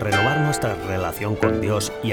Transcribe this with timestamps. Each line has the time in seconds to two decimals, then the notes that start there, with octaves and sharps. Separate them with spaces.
0.12 A4 F5 G5
1.43 A2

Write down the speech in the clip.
renovar nuestra relación con Dios y